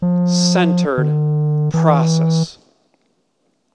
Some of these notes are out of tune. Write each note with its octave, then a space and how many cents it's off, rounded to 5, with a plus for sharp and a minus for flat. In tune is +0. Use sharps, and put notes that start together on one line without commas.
F3 +25
D3 +40
E3 -25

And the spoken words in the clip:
centered process.